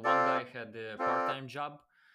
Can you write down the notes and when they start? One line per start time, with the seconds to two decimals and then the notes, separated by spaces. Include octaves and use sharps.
0.04 C4 F4 A4 D5
0.98 C4 F4 A4 D5